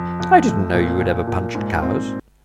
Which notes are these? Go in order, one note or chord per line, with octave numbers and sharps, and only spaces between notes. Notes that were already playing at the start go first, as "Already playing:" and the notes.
Already playing: F2
F2
A3
A#2
A#2
A#2
G#2
C4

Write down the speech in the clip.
I didn't know you had ever punched cows.